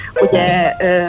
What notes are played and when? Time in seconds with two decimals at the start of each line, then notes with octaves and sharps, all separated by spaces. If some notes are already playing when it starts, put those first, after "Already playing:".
0.16 B4 C5 D#5 G5 A5 C#6
0.32 B2 G3 D#4 G#5
0.47 D2 E3 F#3 D#6 B6 E7
0.65 F5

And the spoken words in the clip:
Ugye